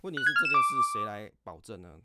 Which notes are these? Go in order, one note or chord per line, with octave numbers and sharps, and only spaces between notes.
F#6
G#6
F6
E7
D6